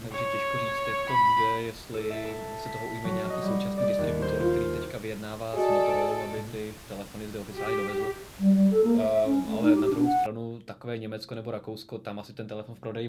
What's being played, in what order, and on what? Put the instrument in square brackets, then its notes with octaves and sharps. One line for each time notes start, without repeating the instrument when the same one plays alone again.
[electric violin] C#5
B5
[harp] A4
E5
A5
B6
F#3
D#5
G3
D5
D#2
C5
F4
[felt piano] F#4 D#5 [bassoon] G#4 [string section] A4 D5
[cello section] G4
[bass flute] G3
G3
A4
A#3
E5
E5
C#4
A3
D#4
G4
D4
F#5